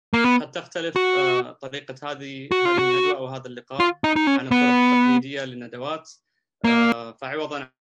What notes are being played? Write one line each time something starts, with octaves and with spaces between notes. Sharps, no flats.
A#3
B3
F#4
F#4
F4
F#4
F4
D#4
D#4
C#4
B3
A#3